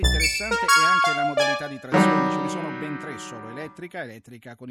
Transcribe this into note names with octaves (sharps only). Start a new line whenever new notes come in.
B1 A6
C#7 D7 E7
A#4
C#6 F6 G#6
F5
D5 G#5
D#3 F#3 G3